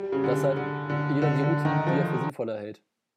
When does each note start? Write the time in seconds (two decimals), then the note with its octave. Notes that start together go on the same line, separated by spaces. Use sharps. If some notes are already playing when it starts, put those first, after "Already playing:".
Already playing: G3
0.12 C#3
0.24 D3
0.57 D3
0.90 D3
1.22 D3
1.43 D3
1.65 D#3
1.87 F3